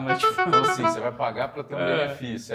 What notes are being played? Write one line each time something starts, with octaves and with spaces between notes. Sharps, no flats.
F#4
A4
F#4
A4
A4
F#4
E4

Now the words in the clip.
mas tipo... Então assim, você vai pagar para ter um é, benefício.